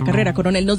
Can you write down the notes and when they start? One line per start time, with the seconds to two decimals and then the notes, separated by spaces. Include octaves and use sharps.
0.01 C3
0.06 A#2
0.12 C3